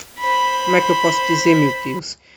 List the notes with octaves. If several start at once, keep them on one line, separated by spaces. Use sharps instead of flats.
C5 B5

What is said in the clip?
Como é que eu posso dizer, meu Deus?